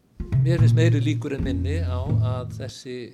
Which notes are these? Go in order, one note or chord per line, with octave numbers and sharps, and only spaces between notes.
F4
C3
A#2
F2 C#4
A2 D#3